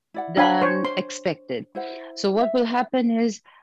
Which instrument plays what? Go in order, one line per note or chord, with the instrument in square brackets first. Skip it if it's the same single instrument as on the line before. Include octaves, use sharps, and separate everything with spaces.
[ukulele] E4 D5 F#5
[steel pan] D4 G#5 B5 [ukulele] C5 F5 G5
[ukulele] D4 [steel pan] C5 C#5
[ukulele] C5 [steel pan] C6
[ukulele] E4 C5 F#5
E5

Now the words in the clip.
than expected. So what will happen is,